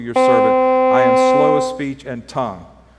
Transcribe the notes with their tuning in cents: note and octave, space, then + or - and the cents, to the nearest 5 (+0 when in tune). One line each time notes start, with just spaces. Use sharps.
C4 -25